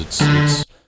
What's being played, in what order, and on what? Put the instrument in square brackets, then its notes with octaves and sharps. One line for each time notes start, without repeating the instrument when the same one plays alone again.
[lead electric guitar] D3